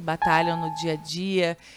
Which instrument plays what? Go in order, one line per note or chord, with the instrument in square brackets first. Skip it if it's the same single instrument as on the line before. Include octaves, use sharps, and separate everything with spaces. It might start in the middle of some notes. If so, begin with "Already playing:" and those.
[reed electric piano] G#5 A5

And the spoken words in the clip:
batalham no dia a dia,